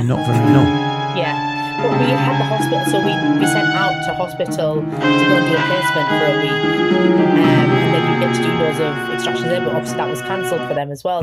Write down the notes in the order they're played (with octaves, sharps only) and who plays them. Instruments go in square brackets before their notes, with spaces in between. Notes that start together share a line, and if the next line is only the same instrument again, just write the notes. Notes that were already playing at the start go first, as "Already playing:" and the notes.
[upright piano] D#3 [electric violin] G#5
[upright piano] C#3
D3
[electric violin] A5
[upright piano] C#3
C3
C#3
[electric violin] G#5
[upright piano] E3
E3
D#3
D3
[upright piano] D#3 [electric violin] F#5
[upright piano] D#3
E3
C#3
[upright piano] D3 [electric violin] C5
[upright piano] D3
D#3
[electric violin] B4
[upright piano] D#3 [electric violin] G#4
[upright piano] E3
F3
F#3
E3
[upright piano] D#3 [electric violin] G4
[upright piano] D3
C3
C3
[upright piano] C3 [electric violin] G#4
[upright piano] B2
A#2
A#2
[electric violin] G#4
F#4
[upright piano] B2
B2
[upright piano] B2 [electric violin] F#4
[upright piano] B2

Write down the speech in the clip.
in not very long. Yeah, but we had the hospital, so we'd be sent out to hospital to go and do a placement for a week. Um, and then you get to do loads of extractions there, but obviously that was cancelled for them as well.